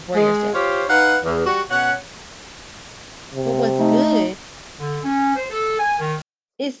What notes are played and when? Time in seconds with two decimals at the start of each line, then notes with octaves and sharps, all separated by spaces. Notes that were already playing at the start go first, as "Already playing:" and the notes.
0.14 G#3
0.53 F4 G4 C5 C#5 F5
0.88 D#4 B4 F5 F#5
1.23 E2
1.45 G3 F#4
1.70 B2 C#4 C#5 F#5
3.33 C3
3.79 A3 D#4
4.80 D3
5.03 C#4
5.36 C5
5.51 A4
5.79 G#5
6.00 D#3